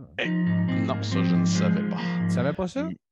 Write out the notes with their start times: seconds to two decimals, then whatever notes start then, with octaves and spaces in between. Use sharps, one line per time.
0.25 F3 D#4
0.46 G#2 D#4
0.68 G#2 C4
0.90 G#2 A#3
1.11 F3 C4
1.33 G#2
1.55 F3 G#3
1.76 F3
1.98 F3 A#3
2.20 G#2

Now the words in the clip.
Hein? Eh, non, ça, je ne savais pas. Tu savais pas ça?